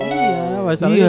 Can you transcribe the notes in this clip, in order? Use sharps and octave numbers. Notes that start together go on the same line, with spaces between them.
E5
F#5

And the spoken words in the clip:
Iya, masalahnya Iya.